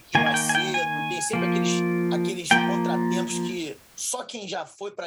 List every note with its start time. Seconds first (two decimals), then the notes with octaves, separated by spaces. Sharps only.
0.15 D#3 A#3 G#5
0.26 G#5
0.34 G5
0.49 G#5
0.55 G5
0.74 G#5
1.33 F3 A#3
2.51 F3 A#3 G5